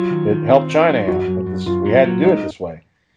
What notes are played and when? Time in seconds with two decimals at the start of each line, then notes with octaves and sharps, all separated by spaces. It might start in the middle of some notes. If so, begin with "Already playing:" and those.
Already playing: F#3 F4
0.11 D#3
0.30 D#3
0.49 C4
0.70 D#4
0.89 F#3
1.08 F#2 F#4
1.28 F#2
1.46 F#2
1.66 F#2 F4
1.86 F#3
2.04 F#3
2.24 G#3 D#4